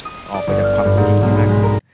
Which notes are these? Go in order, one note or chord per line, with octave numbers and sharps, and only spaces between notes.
D#6
C7
D5
G1
F6
G2
G#2
B1
B5
G#3
A#4